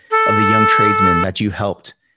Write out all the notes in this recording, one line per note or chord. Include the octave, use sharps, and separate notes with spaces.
A4